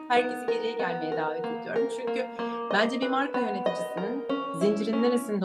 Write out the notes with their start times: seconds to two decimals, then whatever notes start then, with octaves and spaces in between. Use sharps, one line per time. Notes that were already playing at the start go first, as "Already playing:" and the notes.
Already playing: D#4
0.17 B3
0.48 A#4
0.80 B3
1.12 A#4
1.44 A#3
1.76 A#4
2.07 A#3
2.39 A#3
2.71 D#5
3.02 B4
3.34 B3
3.66 D#5
3.97 A#4
4.29 C#4
4.61 E4
4.93 C#4